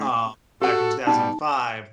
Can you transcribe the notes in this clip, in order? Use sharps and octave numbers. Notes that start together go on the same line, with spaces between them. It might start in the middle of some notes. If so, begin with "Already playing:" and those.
F#4 G4 A4 F#5
B2 G3 D#4